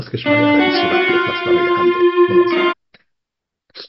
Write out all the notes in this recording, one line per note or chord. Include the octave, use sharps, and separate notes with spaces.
D4
F#4
F4
F#4
F4
D#4
F4